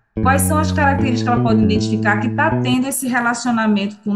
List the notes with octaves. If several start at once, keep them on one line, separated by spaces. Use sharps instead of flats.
A2
F#2
A2
B2
A2
F#2
A2
B2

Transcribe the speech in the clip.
quais são as características que ela pode identificar que está tendo esse relacionamento com o